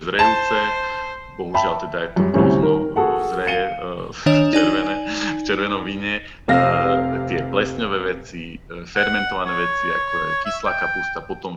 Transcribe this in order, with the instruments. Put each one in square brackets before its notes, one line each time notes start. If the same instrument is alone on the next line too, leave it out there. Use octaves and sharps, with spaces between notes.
[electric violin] C5 [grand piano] A5
[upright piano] E5 G5 A5 B5
F#2 G3
D2 A2 C3 G3 C4 C#4
D#3 A#4
F#4 G#4 A4 F#5
F5 C#7 D#7 G7
[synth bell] D#3 D4 C#5 D#5 E7 F7
D#4 D5 G#5 F#7
[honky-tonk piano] F1 C3 F5 A#6
[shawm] F#5
C#5
E5
G5